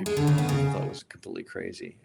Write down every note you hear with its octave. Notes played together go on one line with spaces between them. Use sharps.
G#3
D3
C#3
B3
C#3